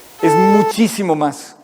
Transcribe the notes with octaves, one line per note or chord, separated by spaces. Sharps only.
A4